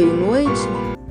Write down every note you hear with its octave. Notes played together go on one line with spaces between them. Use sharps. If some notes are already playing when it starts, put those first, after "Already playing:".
Already playing: A#2 G3 B3 D6
A#2 G3 B3 C#6
C6
B5